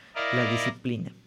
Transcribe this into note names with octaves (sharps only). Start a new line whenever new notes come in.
E4 A#4 D5 D#5 F5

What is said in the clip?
la disciplina.